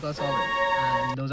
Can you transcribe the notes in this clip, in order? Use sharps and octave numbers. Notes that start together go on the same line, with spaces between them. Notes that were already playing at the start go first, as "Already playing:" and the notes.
C#5 A#5